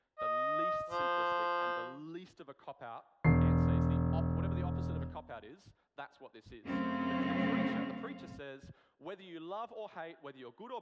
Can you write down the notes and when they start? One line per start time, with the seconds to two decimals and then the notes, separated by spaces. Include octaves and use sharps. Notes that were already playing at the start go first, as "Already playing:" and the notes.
0.19 D#5
0.90 F3
3.24 E1 C7
6.65 F#2 C#3 A3 C4 C#4 F5